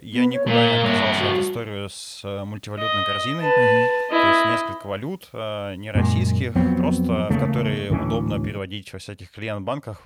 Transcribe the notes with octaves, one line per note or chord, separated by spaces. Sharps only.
B3
C#5
A#2 A#3
G2 C#5
F#4
D#5
B4 A5
E4 D#5
F#2 A#2 G#3
F2 F#3 B3 C4
E2 C#3 A3 A#3
D2 A2 E3 C#4